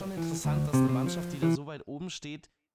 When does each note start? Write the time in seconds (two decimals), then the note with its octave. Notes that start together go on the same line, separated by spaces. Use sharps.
0.17 E3
0.45 D2
0.73 C3
0.89 C3
1.06 F3
1.42 E3